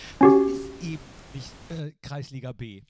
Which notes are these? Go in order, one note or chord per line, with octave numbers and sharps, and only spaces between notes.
C#4 F#4 G4